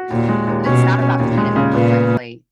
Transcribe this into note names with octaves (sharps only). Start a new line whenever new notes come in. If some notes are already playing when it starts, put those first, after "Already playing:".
Already playing: F#4
D#2 A#2
G#3
D#2
B2 C#4
C#4
C#4
D#2 A#2
G#3
C#3
A#2 B3
B3